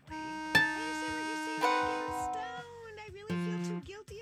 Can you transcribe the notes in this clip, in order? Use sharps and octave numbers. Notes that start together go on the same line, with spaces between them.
D#4
A5
C4 B4 F#5
F3